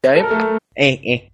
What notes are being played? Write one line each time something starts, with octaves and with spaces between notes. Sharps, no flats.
A4
A#4
A3 A4